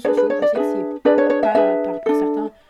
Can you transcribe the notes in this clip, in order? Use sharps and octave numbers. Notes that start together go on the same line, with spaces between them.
D4 G#4 B4 C#5
B4
C#5
D5
D4 G#4 B4 E5
D4 G#4 B4 D5
C#5
C#5
E5
D4 G#4 B4 E5
D4 A4